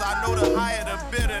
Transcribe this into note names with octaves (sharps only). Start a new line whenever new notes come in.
A5 F6 F#6
F#2 F#4
D#4 F4 F#4 A#4 B4 D#5
G3
E5